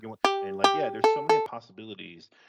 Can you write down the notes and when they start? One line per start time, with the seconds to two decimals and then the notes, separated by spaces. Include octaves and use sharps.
0.24 G4
0.64 G4
1.04 A4
1.29 A4